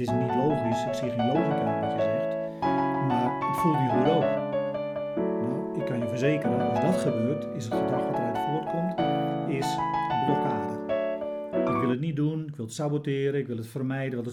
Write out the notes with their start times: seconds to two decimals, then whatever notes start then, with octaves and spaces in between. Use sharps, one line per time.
0.08 B2 F#3 A3 E5 G#5
0.29 F#5 A5
0.50 E5 G#5
0.64 A5
0.71 E5 G#5
0.87 C#5 E5
1.03 D5
1.19 D5 F#5
1.34 E3 A3 C#4 E4 E5 G#5
1.51 D5 F#5
1.66 E5 G#5
1.83 D5 F#5
1.98 C#5 E5
2.62 C#3 F#3 C#4 E4 G#5 B5
2.78 G#5 B5
2.94 G#5 B5
3.10 F#5 A5
3.26 G#5 B5
3.41 A5 C#6
3.58 A5 C#6
3.73 F#5 A5
3.89 C#3 G#3 D4 E5 G#5
4.05 D5 F#5
4.21 C#5 E5
4.37 D5
4.52 C#5
4.74 D5
4.96 D5
5.17 F#3 A3 E4
5.80 C#5
6.01 D5
6.22 C#5 E5
6.44 A2 F#3 B3 D5 F#5
6.60 D5 F#5
6.75 E5 G#5
6.92 C#5 E5
7.07 D5
7.71 F#3 A3 C#4 E4 D5 F#5
7.92 D5 F#5
8.14 E5 G#5
8.34 F#5 A5
8.67 E5 G#5
8.98 C#3 E3 A3 D5 F#5
9.62 F#5 A5
9.78 G#5 B5
9.94 G#5 B5
10.10 F#5 A5
10.26 F#3 A3 D4
10.89 C#5 E5
11.21 D5
11.53 F#3 B3 E4 C#5 E5
11.67 D6
11.75 C#6